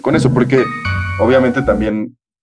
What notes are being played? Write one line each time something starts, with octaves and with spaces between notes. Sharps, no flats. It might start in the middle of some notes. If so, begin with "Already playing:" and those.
C3 D#3 G#3 A#3 B3
D#6 A#6 C#7
F#2 C#6 F#6 C#7 D7
F#5
B1 A3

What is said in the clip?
con eso, porque obviamente también,